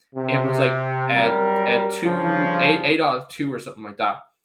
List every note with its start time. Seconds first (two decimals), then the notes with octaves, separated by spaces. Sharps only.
0.15 C3
1.13 F#2 G3 A#4
2.02 G2 C#3 F3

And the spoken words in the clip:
it was like a, a two eight eight out of two or something like that.